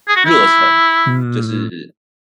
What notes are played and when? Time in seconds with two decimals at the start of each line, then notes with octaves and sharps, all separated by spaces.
0.08 G#4
0.16 F#4
0.25 E4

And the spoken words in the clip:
热忱，嗯，就是